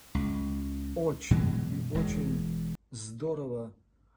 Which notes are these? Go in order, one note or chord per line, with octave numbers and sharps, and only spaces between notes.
C#2
F#2 B2 E3 G#3
E1 E3 G#3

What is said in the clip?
очень и очень здорово,